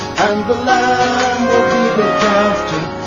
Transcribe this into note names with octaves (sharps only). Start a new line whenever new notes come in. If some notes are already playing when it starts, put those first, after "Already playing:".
C5
D#5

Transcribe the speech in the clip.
And the Lamb will be looked after